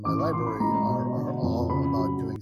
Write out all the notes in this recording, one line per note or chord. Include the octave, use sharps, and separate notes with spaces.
A1 D6
C#6
A1 C6
B5
G#3 A#5
B2
D3
F2
C#3 B5
F#3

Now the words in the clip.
my library are, are all about doing